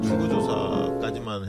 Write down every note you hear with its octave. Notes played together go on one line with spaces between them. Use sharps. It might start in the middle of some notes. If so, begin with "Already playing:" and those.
Already playing: A2 F3 A3 C#4
A#4 C5
C3 F3 G#3 C#4 A4
B2 G#3 C#4 F4